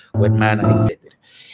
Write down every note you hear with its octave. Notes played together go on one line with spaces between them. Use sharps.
A2
E1 A#1 A2 E5 E6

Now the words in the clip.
o hermana, etc.